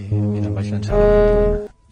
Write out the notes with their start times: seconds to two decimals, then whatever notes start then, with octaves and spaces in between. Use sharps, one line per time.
0.11 G#2
0.91 D#1 G#3